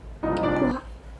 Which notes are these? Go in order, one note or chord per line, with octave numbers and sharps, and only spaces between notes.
C2 A#2 F3 D#4 D#5
D4 D5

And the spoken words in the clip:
不好，